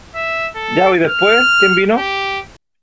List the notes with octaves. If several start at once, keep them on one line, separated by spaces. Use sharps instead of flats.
E5
A4
F6
G4